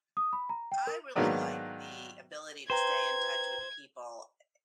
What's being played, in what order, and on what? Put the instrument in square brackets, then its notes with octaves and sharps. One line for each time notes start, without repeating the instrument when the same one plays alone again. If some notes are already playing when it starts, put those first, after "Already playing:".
[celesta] D#6
B5
A#5
G5
A#4
[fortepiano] G#2 D#3 F#3 A#3 B3 D4
[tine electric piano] B4 G5 A#5 [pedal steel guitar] C5 [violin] G#6